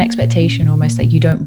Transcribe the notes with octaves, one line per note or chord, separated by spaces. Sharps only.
A#3
A#2
C#4
A#2
A#3
A#2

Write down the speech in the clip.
expectation almost that you don't